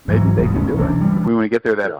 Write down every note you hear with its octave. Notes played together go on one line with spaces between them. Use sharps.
G#2 E3 F#3
D1 C2 G#2 B2
F#1 C#2 C#4
C3 E3 F#3 D4
E3 G3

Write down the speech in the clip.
Maybe they can do it. If we want to get there that yeah.